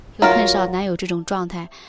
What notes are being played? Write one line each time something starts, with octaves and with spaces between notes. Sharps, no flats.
F#3 F4 A#4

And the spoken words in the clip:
又碰上男友这种状态，